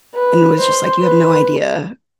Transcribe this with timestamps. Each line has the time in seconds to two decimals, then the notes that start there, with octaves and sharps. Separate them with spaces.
0.15 B4
0.58 C5
1.02 B4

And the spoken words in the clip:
and was just like, You have no idea